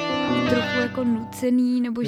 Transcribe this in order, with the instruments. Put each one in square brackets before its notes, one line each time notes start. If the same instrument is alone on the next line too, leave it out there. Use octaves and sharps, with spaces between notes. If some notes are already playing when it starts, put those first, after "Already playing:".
Already playing: [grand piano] E3 [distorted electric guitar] D4
[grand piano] C4
B2
[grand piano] G2 [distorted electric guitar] D#4
[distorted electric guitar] D4